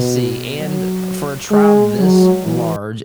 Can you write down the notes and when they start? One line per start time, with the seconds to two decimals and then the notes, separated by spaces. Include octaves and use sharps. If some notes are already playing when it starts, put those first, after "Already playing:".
Already playing: B2
0.59 F#3
1.51 G#3
1.97 F#3
2.44 E3